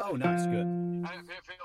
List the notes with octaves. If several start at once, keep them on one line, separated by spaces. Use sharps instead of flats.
F3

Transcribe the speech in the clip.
Oh, nice, good. I feel-